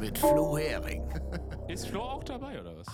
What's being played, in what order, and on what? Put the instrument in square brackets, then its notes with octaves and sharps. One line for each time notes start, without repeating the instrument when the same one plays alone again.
[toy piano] D#4 F4 G4 D5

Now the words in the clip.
Mit Flo Hering. Ist Flo auch dabei, oder was?